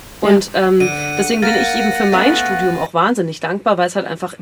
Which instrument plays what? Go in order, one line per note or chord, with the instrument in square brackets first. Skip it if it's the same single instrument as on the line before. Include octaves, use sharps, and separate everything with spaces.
[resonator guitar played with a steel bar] D3 [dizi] F#5 [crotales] D#7
[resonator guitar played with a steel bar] A#3 [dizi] F#5 [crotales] A6 A#6
[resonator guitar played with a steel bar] A3 B3 C#4 [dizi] F5 [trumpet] F#5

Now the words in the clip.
Und ja. ähm, deswegen bin ich eben für mein Studium auch wahnsinnig dankbar, weil es halt einfach